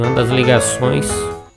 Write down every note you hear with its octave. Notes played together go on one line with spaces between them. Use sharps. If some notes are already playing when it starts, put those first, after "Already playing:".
A1 A4
F#4
G#2 G#3 B3 G#4
A4
A1 C#5
G#2 G#3 B3 B4
E2 G#4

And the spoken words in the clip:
uma das ligações